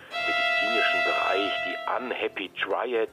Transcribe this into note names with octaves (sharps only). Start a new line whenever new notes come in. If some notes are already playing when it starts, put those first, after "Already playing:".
E5 F5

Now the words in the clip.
medizinischen Bereich, die Unhappy Triad.